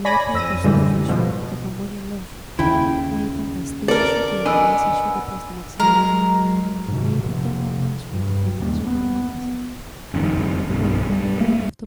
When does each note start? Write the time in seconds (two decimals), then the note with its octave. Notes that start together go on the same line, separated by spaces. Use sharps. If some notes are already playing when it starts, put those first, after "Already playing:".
0.05 C#5 D5 G#5 B5 A#6
0.34 F2 E6 A#6 D#7
0.64 F#2 A2 D3 E3 G3 G#3
1.08 B2 F3
2.59 D#2 C#3 E4 G5
3.88 A4 A#4 D5
4.45 B3 D4 D#5 G#5 E6
5.80 F#3 G#3 A#4
6.88 G#2 C3
7.20 C3 F3
8.13 G2
8.59 D#1 D#2 A#3 C#4
8.87 B3
10.14 F#1 F2 B2 D#3
10.69 B1 G2
11.09 G2 G3
11.40 A3 A#3